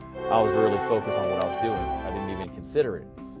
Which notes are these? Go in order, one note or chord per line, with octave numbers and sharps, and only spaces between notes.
C4 F#4 A4 C5
A3 C4 F#4 D5
G5
A3 E4 A4 A5